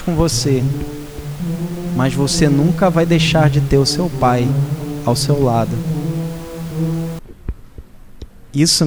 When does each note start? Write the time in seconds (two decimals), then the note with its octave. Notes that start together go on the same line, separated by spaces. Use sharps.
0.32 A#2
0.41 B2
0.51 C3
0.60 C#3
0.70 D3
1.40 F3
1.46 E3
1.58 F3
1.71 F3
1.83 F3
2.22 F3
2.33 E3
2.45 D#3
2.57 E3
2.98 F3
3.08 E3
3.17 D#3
3.27 C3
3.36 C#3
3.74 D3
4.12 C3
4.20 B2
4.28 C3
4.45 D3
4.50 C#3
4.60 D3
4.69 D#3
4.79 D3
5.20 C3
5.27 C#3
5.32 D#3
5.36 D3
5.45 D#3
5.55 E3
5.65 F3
5.74 E3
5.84 D#3
5.93 D3
6.03 E3
6.71 D#3
6.79 E3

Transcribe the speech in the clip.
com você, mas você nunca vai deixar de ter o seu pai ao seu lado. Isso,